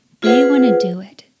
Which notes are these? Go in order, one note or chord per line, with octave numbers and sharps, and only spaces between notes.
F4 G#4 B4 C5 F#5